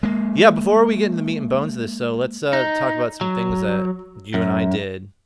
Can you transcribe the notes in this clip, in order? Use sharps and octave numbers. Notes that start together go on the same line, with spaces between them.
G#3 A#3
D#4
F#3
F#2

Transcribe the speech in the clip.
yeah. Before we get into the meat and bones of this, so let's uh talk about some things that you and I did